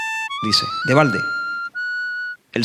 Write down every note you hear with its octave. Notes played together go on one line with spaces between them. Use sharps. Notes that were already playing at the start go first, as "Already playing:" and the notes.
Already playing: A5
C#6
D6
D#6
E6
F#6
F6
F#6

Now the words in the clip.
dice, de balde. El